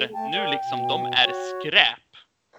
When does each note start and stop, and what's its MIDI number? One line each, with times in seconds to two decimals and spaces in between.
0.14 0.27 57
0.14 1.43 79
0.14 0.27 81
0.34 0.55 70
0.34 0.55 74
0.64 1.13 47
1.23 1.62 66
1.23 1.62 73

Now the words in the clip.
Mm. Nu liksom, de är skräp.